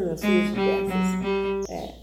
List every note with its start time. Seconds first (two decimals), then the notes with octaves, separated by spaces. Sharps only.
0.23 G#3
0.56 G3
0.90 F#3
1.23 G3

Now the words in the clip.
nas suas diversas é,